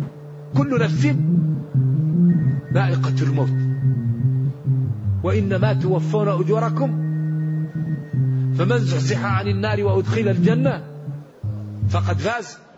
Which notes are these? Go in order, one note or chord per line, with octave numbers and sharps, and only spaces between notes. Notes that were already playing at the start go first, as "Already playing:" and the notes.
Already playing: D3
C3
D3
D#3
C3
D#3
F3
D#3
D3
C3
D#3
F3
D#3
C3
D3
C3
C3
A#2
A#2
C3
D3
C3
G#2
G2
G2
A#2
A#2
C3
D#3
D#3
D#3
D3
C3
A#2
G#2
G#2
G#2
G#2
A#2
F3
D#3
D3
G#2
G2